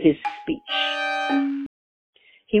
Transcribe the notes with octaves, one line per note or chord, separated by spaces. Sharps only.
G#5
D4 D#5 G5
C#4